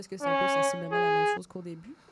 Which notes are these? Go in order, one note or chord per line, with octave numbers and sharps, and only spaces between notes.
C#4
G#4